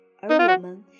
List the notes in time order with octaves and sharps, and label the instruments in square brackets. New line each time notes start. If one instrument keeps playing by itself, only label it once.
[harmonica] D#4
F4
F#4